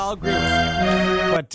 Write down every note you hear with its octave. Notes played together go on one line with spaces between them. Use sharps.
E2 F5 G6
F#3 D#5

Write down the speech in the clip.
I'll agree with you. But